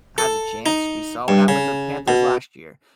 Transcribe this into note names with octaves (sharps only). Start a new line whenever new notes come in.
A4
D#4
G2
C#3
B2